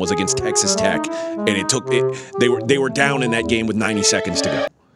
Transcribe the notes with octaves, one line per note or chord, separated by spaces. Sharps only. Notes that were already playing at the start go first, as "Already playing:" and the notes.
G#4
C3
F#4
G#4
G3
A3
D#4
E4
G#3
D#4
C3
G4
A2
E3
A3
D3
E4
E2
A4 E5
C#4 D5 D#5 G5 G#6